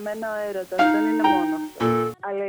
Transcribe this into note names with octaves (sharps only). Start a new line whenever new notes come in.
D#4 F5
G5 A#5
A#2 A4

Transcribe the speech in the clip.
μένα ο έρωτας δεν είναι μόνο αυτό. Αλλά